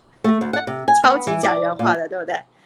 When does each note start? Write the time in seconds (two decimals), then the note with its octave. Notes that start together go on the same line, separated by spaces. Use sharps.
0.24 A3
0.41 D2
0.53 F#5
0.67 C3
0.88 G#5
1.04 B3
1.27 E3
1.43 D5
1.79 A#2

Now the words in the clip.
超级讲人话的，对不对？